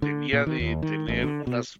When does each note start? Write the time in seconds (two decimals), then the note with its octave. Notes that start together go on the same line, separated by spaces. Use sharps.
0.02 D3
0.33 A#2
0.47 D#3
0.60 D#2
0.82 D#3
1.08 A1
1.24 D3
1.47 B2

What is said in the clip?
debía de tener unas